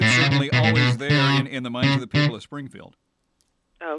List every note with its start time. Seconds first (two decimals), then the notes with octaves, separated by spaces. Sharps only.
0.01 A2
0.10 B2
0.21 C#3
0.31 C#3
0.53 B2
0.63 A2
0.75 B2
1.10 D3
1.18 C#3
1.83 C#3
2.15 D3